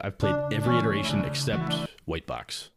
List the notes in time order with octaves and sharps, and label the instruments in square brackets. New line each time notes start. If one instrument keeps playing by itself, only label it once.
[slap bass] C#3 [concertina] D4
[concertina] D4
[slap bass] E3 A3 [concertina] C#4
[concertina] E4
[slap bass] C#3 [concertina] D4
[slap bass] E3 A3 [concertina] F#4
[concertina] E4
D4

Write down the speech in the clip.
I've played every iteration except White Box.